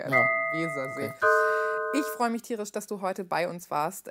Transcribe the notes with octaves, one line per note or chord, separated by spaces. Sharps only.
E5 D#6 B6 C7
A4 D#5 C6 D#6 F#6 G6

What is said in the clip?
also ja. Wesersee. Okay. Ich freue mich tierisch, dass du heute bei uns warst.